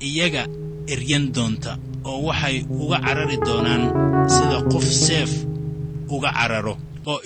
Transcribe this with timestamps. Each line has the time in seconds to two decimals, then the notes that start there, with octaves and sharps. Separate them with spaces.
0.22 C#2 G#4
0.40 D#3
0.58 D#3
0.76 C#2
0.94 C#2
1.11 C3
1.29 D#3
1.47 C#2
1.64 C3
1.82 C3
1.99 C2
2.17 C2
2.35 D#3
2.53 C3
2.70 C3
2.89 C3
3.06 E2 G#4
3.24 E3 A4
3.42 E2 G#4
3.60 C#3 E4
3.77 E2 F#4
3.95 C#3 E4
4.13 C#3 F#4
4.30 E2 F#4
4.42 A4
4.48 C3 G#4
4.66 C3
4.83 D#3
5.02 D#3